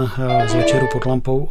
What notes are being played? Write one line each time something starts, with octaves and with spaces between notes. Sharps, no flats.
F5
G#4
E4
D5
A4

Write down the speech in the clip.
uh, z večeru pod lampou